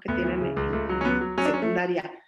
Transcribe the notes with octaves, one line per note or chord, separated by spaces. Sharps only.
D2 B3
E3
C#3
C#2
C#2 A3
F#3
C#4
F#3 B3
F#3
F#3 C#4
D4
C#4
A3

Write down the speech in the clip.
que tienen en, en secundaria.